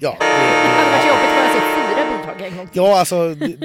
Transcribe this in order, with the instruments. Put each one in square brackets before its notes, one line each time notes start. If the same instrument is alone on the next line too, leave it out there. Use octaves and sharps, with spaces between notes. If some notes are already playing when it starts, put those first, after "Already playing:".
[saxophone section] D#3 F#3 D#4 F4 A4 D5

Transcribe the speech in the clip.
Ja, det, det hade varit jobbigt att behöva se fyra bidrag en gång till. Ja, alltså